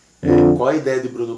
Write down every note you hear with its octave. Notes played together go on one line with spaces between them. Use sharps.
F2 D3 F3